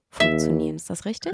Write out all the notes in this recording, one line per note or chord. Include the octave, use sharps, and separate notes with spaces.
D#2 E5